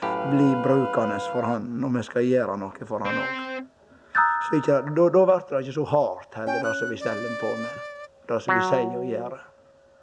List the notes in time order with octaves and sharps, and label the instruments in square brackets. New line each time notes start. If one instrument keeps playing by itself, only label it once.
[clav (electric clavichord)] F#2 A2 G4 [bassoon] B4 [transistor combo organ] F5
[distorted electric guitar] C4 C5
[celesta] A#5 D#6 E6 F#6 G6 A6
[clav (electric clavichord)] C#4 [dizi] G5
[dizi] F#6
D5
[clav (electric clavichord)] F#3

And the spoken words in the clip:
bli brukende for han når vi skal gjøre noe for han òg. Da blir det ikke så hardt heller, det som vi steller på med. Det som vi sier og gjør.